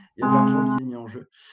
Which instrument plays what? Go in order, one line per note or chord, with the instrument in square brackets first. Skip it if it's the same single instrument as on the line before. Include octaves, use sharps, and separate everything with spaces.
[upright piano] C3 [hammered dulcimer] G#3